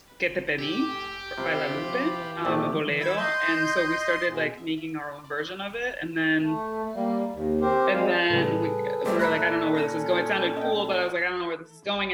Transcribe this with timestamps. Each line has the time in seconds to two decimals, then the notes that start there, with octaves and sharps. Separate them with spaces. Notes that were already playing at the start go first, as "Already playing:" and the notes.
0.59 A2 G4 G#5 E6
1.38 C3 F4 F5 B5
2.45 A#1 C3 A3
3.00 E5 B5 E6 G#6
3.17 D#5 C6 G6
4.28 B2 G#3
6.42 A3
6.95 G3 A#3
7.33 D#2
7.61 C4 G4 A#4 C5
7.93 G3 G#3 C4 F5
8.30 A2 C#3 G3 G#4 A4 B4
9.06 G3 A3 G4 C5 E5
9.19 A#2 A4 E5 A#5 B5 F#6 A#6
9.75 C#4 A#6
10.57 D#5 G5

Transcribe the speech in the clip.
Que Te Pedí by La Lupe, mm. um, a bolero. And so we started like making our own version of it. And then and then we we were like, I don't know where this is going. It sounded cool, but I was like, I don't know where this is going.